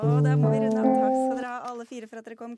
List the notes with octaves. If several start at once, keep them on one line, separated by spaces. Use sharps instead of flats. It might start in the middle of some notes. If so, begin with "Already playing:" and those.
D3
A3
C4